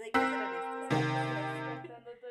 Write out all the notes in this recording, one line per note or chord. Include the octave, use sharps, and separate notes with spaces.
C4 A#4 E6 F#6 B6 C7
C3 D#3